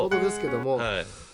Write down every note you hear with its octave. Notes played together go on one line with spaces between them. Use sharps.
G#3 F#5
C#4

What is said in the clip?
相当ですけども、はい、